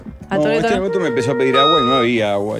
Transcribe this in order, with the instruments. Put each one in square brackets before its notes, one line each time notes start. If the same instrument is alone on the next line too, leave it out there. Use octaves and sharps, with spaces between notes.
[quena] F5
A#4
[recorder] D#6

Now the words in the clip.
Al No, torito este momento me empezó a pedir agua y no había agua.